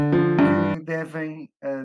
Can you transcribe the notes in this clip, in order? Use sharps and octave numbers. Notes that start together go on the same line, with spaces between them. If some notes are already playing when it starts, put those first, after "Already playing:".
Already playing: D3
F3
G2